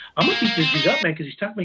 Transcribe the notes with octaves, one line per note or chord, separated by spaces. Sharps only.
C4
A#3
A#3
C4
D#4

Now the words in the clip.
I'm going to beat this dude up, man, because he's talking.